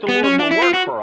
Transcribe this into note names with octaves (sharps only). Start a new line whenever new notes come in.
B3
C#4
D4
E4
F4
F#4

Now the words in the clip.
the Lord will work for